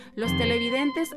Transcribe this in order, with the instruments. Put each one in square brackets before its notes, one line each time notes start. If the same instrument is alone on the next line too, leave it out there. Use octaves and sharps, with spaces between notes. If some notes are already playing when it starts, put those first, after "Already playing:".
[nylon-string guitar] F2 C3 D#3 [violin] C6